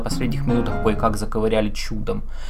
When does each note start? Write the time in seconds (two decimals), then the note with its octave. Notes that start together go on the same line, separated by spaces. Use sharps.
0.11 E3 C4 C#4
0.28 C#3
0.49 D2 G2 A#3 C4 F4
0.70 G#3 F5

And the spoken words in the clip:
последних минутах кое-как заковыряли чудом.